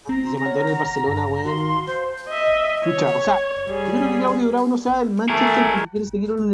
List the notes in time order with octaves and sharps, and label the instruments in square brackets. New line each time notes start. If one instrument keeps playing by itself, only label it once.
[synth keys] C4 [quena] A#5
[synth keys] C6
C#5 F#5 F6
G2
[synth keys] F#4 F5 [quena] C6
[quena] C5
[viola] D#5 E5
C#5
G3 G#4
[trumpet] A3 [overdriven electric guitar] G#4 A#4